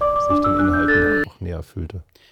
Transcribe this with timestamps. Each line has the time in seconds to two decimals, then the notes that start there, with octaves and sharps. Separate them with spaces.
0.01 D5 D6
0.16 D6
0.30 D4 D6
0.44 E6
0.59 D4 F#6
0.73 G6
0.88 A4 A6
1.03 A6